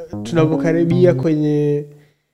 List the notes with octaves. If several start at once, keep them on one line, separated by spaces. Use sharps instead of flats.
G#2
A#2
C#3
C#3
C3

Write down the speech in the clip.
tunavyokaribia kwenye